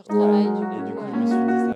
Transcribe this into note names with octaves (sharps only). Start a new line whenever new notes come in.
G#3 D#4
A#4
F#3
F#4
C#4
G#3
A#3 C#4
F#4
F#4